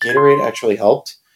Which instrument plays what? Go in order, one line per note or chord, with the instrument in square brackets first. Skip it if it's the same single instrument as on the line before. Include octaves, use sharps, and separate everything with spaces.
[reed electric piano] A6
G#6
C6